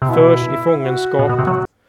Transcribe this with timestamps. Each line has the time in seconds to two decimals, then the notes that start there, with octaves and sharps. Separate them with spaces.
0.02 C3
0.09 B2 E4
0.83 F#4
1.19 B2
1.29 B2
1.39 C3
1.47 F#3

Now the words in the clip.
förs i fångenskap.